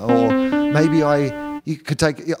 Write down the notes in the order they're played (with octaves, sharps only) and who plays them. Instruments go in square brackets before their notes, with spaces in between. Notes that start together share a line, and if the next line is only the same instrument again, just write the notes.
[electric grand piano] C4
C4
D4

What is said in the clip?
Or maybe I, you could take,